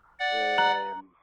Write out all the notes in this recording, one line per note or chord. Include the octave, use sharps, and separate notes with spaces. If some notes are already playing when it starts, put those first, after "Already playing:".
D5 F#5
A#5 F#6 F#7